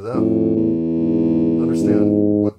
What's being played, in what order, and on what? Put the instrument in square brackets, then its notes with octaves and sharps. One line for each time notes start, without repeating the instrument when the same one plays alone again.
[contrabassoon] F2 [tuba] A2
[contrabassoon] E2
[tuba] G#2
G#2